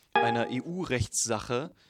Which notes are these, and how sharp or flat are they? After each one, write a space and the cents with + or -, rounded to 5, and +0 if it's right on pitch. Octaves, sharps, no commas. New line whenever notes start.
A#3 +5 G4 +25 G#5 +0